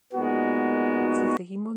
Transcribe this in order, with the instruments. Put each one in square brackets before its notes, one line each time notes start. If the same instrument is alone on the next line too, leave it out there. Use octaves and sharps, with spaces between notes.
[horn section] A#2 G#3 D#4 F#4 [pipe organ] B3